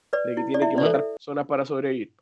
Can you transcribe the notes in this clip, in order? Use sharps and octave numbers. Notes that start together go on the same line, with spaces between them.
B4 D5
E4
D5
E4 E5
D5
A4
E5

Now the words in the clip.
de que tiene que matar personas para sobrevivir.